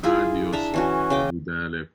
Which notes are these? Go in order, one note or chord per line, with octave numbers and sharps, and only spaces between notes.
E4 F4 G#4
D4 E5 A#5
E3 C#4 F#4
C#3 D#5 G5 D6